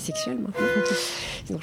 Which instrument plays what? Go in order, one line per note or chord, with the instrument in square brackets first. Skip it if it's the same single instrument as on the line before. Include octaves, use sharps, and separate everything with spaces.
[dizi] D#5
[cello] F4 [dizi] B4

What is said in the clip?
sexuelle maintenant. ils ont